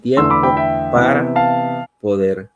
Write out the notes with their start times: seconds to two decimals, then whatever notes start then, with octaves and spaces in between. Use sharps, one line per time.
0.17 E2 D3 A3 C6 E6
0.30 B5 D6
0.43 G5 B5
0.57 E5 G5
0.96 C3 E3 B3
1.36 F5 A5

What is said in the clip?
tiempo para poder